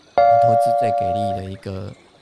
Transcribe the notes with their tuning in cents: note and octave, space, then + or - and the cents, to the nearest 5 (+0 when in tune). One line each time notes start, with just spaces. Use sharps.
D5 -30 F5 +0